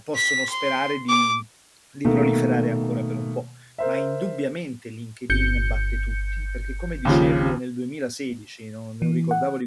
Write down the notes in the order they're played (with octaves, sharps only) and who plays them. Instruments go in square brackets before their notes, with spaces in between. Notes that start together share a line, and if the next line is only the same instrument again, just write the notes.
[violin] B6
C6
D6
[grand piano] B2 D#3 A3 A#3
A#4 C5 E5
[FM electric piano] G1 G6 C#7
[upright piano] D#2 C#3 F3
[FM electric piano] E3
F#5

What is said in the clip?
possono sperare di, di proliferare ancora per un po', ma indubbiamente LinkedIn batte tutti, perché come dicevo nel 2016, non, non ricordavo di